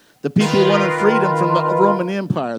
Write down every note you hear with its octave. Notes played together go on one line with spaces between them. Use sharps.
D#3 F4 A#4 B4